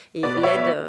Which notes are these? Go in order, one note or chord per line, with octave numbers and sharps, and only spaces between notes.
B2 B4 D5
D5
C#5 E5
B3